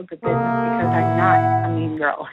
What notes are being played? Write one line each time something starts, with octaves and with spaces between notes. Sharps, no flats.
C2 A#3 A4 D#6
D#2 A2 E4 F#5